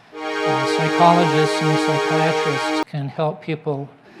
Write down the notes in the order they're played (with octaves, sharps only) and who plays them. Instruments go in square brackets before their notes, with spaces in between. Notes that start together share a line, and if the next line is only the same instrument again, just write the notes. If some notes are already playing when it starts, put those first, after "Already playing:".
[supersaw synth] D#4 G#4 A#4 G5 C#6